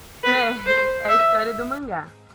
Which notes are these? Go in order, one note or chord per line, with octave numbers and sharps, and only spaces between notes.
B4
C5
E5